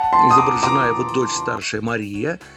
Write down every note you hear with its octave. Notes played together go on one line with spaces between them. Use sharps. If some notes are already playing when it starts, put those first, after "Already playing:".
Already playing: F#5 A5
A5 C6
D#6
A#5 D6
A#5 D6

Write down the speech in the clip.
изображена его дочь старшая Мария,